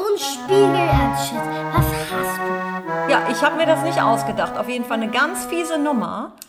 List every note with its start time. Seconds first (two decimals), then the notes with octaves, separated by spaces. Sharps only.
0.19 C#4
0.33 B3
0.46 C#3 C#4
1.33 D#3 D#4
2.10 F#3 F#4
2.86 E3 E4
3.54 B3
3.62 C#3 C#4
4.33 A3
4.38 B3
4.76 B3
4.89 C#4
5.01 B3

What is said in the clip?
ein Spiegel als Shit. Was hast du? Ja, ich habe mir das nicht ausgedacht. Auf jeden Fall eine ganz fiese Nummer.